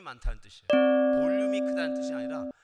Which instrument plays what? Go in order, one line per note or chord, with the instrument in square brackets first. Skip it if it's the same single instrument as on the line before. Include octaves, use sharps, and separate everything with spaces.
[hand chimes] C4 D5